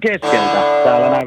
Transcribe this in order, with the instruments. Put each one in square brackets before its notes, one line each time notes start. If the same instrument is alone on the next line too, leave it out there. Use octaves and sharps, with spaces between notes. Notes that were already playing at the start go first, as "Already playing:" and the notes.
[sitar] A2 D3 D4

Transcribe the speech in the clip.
keskeltä. Täällä näin